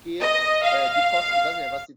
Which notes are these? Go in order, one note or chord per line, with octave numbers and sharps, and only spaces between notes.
D#5
F5